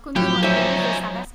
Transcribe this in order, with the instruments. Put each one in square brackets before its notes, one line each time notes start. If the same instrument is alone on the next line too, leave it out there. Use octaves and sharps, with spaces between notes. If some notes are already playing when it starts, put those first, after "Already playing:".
[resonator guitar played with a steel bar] A2 [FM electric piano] F3 F#3 [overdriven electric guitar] G4
[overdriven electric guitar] C#4 D#4 [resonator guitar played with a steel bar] C5 E5